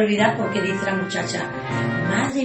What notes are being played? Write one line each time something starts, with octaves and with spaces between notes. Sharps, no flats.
A#2 C#3 A#4
C5
A#4
G4
A#2
C3
C3
C3 G#4
A#2 C#3 A#4
A#4
G4